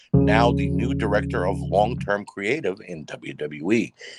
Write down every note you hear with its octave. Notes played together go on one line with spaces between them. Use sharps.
D#2 C#3 F3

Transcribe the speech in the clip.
now the new director of long term creative in WWE.